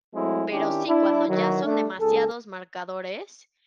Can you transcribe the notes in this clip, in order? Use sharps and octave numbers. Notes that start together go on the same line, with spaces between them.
F#3 G#3 A3 C4 E4
D#3 C#4 D4 E4 G4
D4 E4
D#3 E3 F#3
A3 D4
C#2 G#4 A4